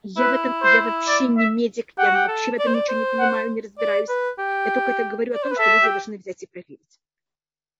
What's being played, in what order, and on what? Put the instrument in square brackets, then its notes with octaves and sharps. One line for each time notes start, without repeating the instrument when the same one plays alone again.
[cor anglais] E4 [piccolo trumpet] B4
[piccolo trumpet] C5
D5
E5
[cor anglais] G4 [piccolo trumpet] F#5
[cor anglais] F#4
G4
A4
D5
C5
D5
C5
[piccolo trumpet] F#5
[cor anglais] D5
B4
G4
D5
C5
B4
[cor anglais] A4 [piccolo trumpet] E5
[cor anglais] G4